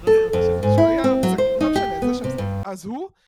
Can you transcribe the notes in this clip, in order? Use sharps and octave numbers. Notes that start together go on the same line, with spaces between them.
A4
F2
G#2
E4
C4
F#3
C5
D#4
G4
B3
C3
G2